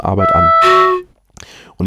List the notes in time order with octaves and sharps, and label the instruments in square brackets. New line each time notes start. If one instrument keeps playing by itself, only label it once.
[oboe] E5
[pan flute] F#4